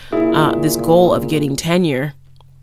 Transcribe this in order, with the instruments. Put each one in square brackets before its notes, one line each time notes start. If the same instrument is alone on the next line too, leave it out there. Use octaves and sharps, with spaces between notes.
[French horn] A#2 [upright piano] E4 [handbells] G#4